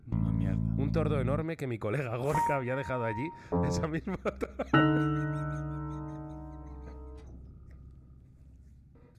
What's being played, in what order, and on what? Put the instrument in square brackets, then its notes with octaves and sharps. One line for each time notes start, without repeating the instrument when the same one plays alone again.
[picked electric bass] A1
[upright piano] A#5
F2
[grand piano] D3 D#4 E6 F#6 A#6 F7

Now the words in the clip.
Una mierda. Un tordo enorme que mi colega Gorka había dejado allí esa misma tarde.